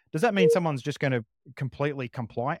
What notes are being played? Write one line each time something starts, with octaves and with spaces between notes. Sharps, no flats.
A#4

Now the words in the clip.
Does that mean someone's just going to completely comply?